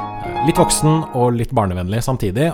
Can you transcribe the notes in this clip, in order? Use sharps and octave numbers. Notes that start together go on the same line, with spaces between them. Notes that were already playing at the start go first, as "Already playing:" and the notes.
Already playing: G#2 G#3 G#5 A#5 C#6
F3 F5
G#5
G#3 A#5 D#6